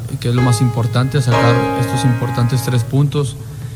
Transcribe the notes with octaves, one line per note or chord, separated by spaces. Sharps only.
G#4
C#4 A#4 C5 D#5 G#5 C6